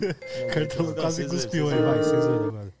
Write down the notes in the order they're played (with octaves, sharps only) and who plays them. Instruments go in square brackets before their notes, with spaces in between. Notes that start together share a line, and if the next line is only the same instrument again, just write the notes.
[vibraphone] C5
[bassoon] D#3 [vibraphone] D4 A4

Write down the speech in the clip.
Cartão Não, quase sem zoeira, cuspiu sem aí, vai, sem zoeira agora.